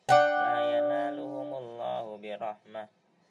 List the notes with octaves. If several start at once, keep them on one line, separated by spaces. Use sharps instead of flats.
D4 F#5 G5